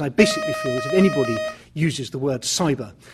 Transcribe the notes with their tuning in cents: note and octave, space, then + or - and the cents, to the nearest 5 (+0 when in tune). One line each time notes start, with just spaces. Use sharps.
D#5 +10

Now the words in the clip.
I basically feel that if anybody uses the word cyber,